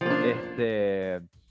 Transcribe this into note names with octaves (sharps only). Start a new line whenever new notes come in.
F3 A#3 D4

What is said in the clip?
este